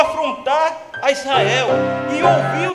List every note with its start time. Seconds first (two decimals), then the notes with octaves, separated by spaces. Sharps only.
0.04 C6
0.94 G6
1.33 C#2 G4 A#4 E6
1.68 G2 C3 C4
2.22 C2 C#3 F#3 G5